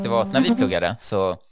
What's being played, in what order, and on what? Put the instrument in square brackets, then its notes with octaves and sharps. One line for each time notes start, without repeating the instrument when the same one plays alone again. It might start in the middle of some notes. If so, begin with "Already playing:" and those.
Already playing: [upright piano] G3
[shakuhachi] C4
A#3
C4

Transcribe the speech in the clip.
det var att när vi pluggade så